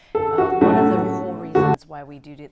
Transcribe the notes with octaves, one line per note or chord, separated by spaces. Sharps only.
A4
F#4
A2 F#3 A3 F#4
D3 A3 F#4